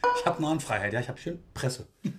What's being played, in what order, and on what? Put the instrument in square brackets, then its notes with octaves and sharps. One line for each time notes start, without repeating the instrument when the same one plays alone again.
[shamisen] B4